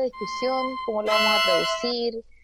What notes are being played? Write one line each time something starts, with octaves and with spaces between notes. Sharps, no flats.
C6
E5 C6 F#6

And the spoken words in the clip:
discusión, cómo la vamos a traducir,